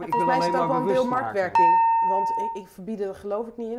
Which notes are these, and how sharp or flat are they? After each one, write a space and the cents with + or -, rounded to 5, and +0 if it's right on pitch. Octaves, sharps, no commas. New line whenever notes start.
A#5 +40
A#5 -35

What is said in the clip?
Ja, ik wil is alleen maar wel deel maken. marktwerking. Want ik, ik verbieden, geloof ik niet in.